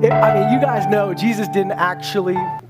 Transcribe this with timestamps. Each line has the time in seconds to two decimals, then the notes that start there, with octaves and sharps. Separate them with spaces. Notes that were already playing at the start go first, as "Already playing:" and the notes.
Already playing: D3 A3
0.11 E5
0.29 F#5
0.53 F#5
0.77 G5
2.36 A5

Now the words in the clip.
I mean, you guys know Jesus didn't actually